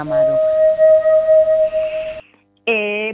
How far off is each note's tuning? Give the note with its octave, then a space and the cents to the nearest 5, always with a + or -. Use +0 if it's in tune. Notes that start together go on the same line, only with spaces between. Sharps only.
D#5 +15